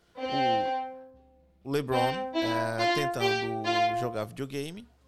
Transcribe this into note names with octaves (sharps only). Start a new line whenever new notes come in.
C4
C4
E4
F4
G4
F4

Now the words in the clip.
o LeBron é, tentando jogar videogame